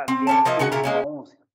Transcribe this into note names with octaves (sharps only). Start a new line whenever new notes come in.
C4
D3 C#4 A5
F3 A#3 D#4 E4
C#3 G#3 F#4 F#5
A#2 C#3 E4 A#4
G#3 A#3 C#4